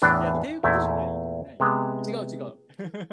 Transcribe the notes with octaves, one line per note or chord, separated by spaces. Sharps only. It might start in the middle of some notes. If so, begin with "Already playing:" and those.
E2 A2 E3 B3 D4
E2 A#2 A3 E4
C3 G#3 B3